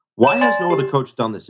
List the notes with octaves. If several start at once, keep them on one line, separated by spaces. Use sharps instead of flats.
C#5 E7
D5 G#5 C6 A6
G4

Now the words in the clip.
Why has no other coach done this?